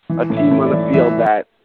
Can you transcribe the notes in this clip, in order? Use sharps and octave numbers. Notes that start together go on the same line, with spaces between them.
E3
A2
E5
A2
D5
E3
E3 E5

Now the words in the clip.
a team on the field that